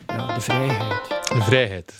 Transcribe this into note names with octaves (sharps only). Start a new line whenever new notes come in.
F4
C4
F4
F3 G4
A4
C4
B4
F3 D5
C5
A3 C4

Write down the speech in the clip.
ja de vrijheid. De vrijheid.